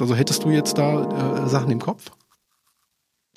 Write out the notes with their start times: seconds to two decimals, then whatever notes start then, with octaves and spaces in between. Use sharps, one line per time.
0.19 D3 G3 G#3 A#3 D#4 F4